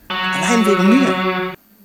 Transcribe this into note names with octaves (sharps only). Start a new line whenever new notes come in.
F#3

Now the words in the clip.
allein wegen mir